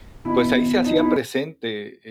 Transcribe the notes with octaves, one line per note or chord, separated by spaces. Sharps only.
B2 E4
B2
B2
B2 D#4
E4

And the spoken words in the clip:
pues ahí se hacía presente